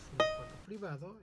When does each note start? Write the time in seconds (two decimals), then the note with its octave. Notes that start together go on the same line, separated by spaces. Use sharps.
0.20 D#5